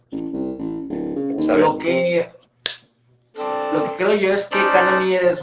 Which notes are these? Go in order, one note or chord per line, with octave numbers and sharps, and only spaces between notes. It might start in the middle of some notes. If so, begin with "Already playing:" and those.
A1
C2
A1
D1
C#3
D#2
G#1
C3
C4 D4 A4
C#4 D#4 A4 C5 D5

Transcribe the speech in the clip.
lo que lo que creo yo es que Cannonier es